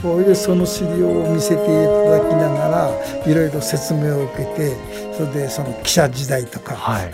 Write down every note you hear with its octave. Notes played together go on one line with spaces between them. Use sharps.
G#3
E4
D#4
C#4
C#4
A3
D#3
G#2
G#2
A2